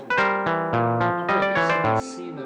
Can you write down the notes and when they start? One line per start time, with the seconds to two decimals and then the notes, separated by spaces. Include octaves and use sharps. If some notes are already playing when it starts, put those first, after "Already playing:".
0.10 B4
0.17 G3 A#4 C5
0.46 E3
0.73 A#2
1.01 F3
1.29 G3 D#5
1.42 D5
1.55 E3 C#5
1.69 C5 D5
1.84 A2